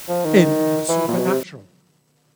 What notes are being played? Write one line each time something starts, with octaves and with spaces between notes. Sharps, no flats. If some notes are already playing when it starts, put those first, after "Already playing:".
F3
D#3
E3
A#2
B2
C3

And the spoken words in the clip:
in the supernatural.